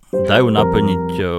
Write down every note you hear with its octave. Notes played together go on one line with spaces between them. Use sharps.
G3 C5
F2 A#4